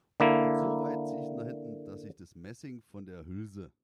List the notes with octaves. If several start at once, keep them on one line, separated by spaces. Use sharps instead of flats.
D3 A#3 E4